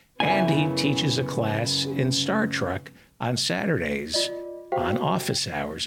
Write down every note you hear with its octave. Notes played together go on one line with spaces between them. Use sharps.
F#2 C#3 E3 B3 G#5
F4 D5 D#5
F#4 G4 C5 F5 G5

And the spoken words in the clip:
and he teaches a class in Star Trek on Saturdays on office hours.